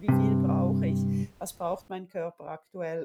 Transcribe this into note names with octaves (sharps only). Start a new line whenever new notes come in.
G2 C3